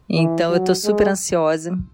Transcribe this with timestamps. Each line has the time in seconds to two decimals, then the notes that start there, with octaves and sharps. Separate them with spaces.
0.15 E3
0.50 F#3
0.84 G#3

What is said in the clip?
Então eu tô super ansiosa.